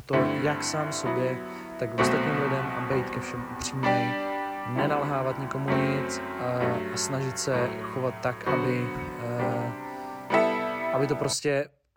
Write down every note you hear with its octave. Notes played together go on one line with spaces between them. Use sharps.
G2 D3 A3 C4 E4
F#3 B3 E4
C2 B2 F#3 A3 C4
E2 B2 G3 C4
G3 D4 G4 D5
D2 D3 G3 C4 E4
F#2 F#3 A3 C4
G2 F#3 A3
A2 F#3 A3
D3 F#3 B3 F#4 C5
C3 G3 D4 G4 C5
G3 B3 E4 A4 E5